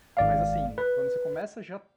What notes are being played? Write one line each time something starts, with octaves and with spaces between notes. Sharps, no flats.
G#1 D5 F5
B4